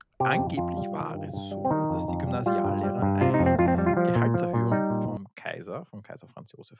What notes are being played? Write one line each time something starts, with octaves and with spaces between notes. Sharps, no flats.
C3 G4
F2
F2 F4
G3
D#3
G2
G2
G3
C4
D#3 D#4
F2
F2
G3
G3 F4
G2
G3
G2
C3 F4
D#4
F2
C4
F2 F4
C4
G3
F4
F3
A#2
F3
A#2
G3 D#4
A#2